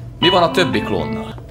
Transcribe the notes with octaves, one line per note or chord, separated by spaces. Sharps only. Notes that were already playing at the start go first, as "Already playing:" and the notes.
F#3 B5
C4
A3 A5
A3